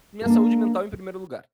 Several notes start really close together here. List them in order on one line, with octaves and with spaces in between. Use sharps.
A4 A#3 D4 D5